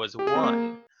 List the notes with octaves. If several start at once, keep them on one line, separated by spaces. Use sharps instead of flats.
G4
G#4
C4
A#3